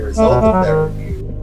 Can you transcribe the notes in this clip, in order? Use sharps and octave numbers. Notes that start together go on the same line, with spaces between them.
A3
B2
A3
F#3
D#3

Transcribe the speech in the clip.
result of that review,